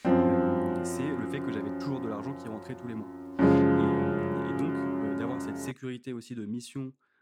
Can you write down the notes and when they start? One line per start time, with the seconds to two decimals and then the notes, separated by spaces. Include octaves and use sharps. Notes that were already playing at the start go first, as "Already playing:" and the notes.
0.05 F#2 F3 C4
3.39 F#2 C#3 F3 G#3